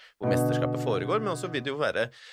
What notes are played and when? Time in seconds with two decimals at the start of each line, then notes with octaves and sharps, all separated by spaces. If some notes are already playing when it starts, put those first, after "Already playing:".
0.23 B2 D3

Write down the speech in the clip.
hvor mesterskapet foregår, men også vil det jo være